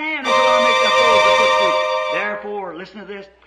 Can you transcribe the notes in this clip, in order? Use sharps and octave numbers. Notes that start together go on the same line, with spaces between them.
C5 D#5 A#5 D6